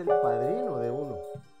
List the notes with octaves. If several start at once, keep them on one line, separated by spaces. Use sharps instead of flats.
G#4 C#5 D5 F#5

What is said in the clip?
el padrino de uno.